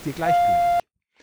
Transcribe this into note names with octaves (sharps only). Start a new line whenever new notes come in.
F5